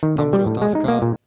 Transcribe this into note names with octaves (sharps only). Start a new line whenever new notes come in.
D#3
D3
G3
A2
G#3
D#4
A#3
A#2